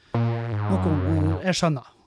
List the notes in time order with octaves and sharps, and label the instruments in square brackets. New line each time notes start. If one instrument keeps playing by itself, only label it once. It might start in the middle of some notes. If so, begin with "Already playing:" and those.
[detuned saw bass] A#2
G#2
F#2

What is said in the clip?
noe om eh, Jeg skjønner.